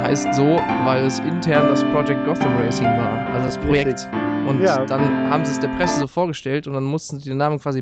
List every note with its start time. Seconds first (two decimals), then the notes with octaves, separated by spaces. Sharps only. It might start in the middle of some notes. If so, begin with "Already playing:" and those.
Already playing: C2 C3 G3 D4 F5
0.26 F5
0.58 A5
0.69 A2 F3 C4 G5
1.54 C3 A3 D4 D5
2.40 D2 C3 G3 G5
2.84 F5
3.26 C3 G3 C4
4.13 A2 F3 D4
4.98 F2 C3 A3 C4
5.83 F3 A3 D4 A5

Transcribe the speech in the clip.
heißt so, weil es intern das Project Gotham Racing war, also das Projekt. Richtig. Und Ja. dann haben sie es der Presse so vorgestellt und dann mussten sie den Namen quasi